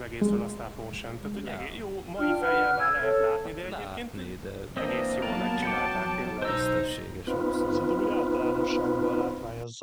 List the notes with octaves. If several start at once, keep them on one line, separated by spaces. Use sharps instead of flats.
G#3
D4 F4 G5 F6
B4 F#5 F6
E6 G#6
A4 C#5
E3 A#3 C4 D4 D#5
F#3 A#3 B3 A#4 A5
F#5 G5 D6
B1 D#4 C5 E6
B3 C4 D#4 F4 B4